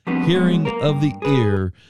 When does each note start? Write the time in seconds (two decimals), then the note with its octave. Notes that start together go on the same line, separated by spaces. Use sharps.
0.07 F3 G3 A3 B3 C4 D4
0.35 F#3 G#3 B3
0.65 A#3 A#4
0.87 G2
1.22 G#4 B4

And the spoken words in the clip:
hearing of the ear,